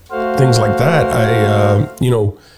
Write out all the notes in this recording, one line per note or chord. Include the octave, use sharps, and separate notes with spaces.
A3 F#4 C5 F5